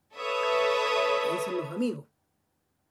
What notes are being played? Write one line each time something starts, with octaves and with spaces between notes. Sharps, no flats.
A4 B4 C#5 E5 D#6